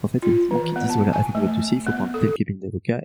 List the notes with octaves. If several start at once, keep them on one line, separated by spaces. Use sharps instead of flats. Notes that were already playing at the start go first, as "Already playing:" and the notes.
F4
E3
B3
A5
G#5
A3
B3
A4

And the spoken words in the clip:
en fait effectivement qui disent voilà avec votre dossier il faut prendre tel cabinet d'avocat